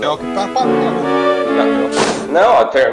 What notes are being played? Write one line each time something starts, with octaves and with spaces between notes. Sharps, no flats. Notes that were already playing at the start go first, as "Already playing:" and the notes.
B3 E4 G#4
D3 F3 A#3 C#4 F#4
C#4 F#4 A#4 D5
A3 C#4 F4 A4
A3 D4 G4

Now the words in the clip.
Bel, que- Para, para, cala a boca. Não, Bel- não a ter...